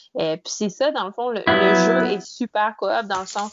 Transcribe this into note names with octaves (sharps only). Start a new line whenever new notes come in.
F#3 B3 E4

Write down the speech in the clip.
Euh, puis c'est ça, dans le fond, le, jeu est super coop dans le sens